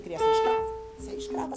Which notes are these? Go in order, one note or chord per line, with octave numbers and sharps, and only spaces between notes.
A4